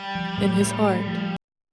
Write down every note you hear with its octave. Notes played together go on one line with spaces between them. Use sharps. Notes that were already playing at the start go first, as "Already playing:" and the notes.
Already playing: G3
F3
A2
A2
A3
F3